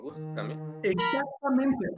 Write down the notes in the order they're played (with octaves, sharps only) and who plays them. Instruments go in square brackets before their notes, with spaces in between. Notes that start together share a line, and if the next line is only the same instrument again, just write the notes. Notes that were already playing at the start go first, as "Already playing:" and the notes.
[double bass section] D#3
[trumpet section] A#4 B5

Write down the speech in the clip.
gusto también. Exactamente,